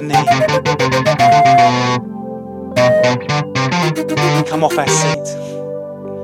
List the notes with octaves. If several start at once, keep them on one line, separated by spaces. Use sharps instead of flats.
D3 G5
F5
C3
D#5
D3
C5
D3 B4
C3 B4
C3 C5
D3 D#5
B2 F5
D3
C3
B2
B2 D#5
B2
D3
C3
F3
D#3 F4
D#4
D#4
D3 F4
D#4
D#4
F4
D#3 G4